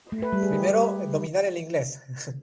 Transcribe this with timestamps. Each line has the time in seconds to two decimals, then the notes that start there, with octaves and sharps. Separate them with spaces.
0.12 A3
0.22 B4
0.33 G3
0.43 G#4
0.53 G4